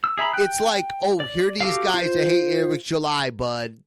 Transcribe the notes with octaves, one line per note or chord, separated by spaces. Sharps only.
E6
G#4 E5 A#5 B5
G5 F#6
D5
F#4 G4 A4 F5
F4 C5